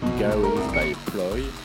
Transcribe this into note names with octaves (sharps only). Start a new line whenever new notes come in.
B2
A3
A#4
C2
C#7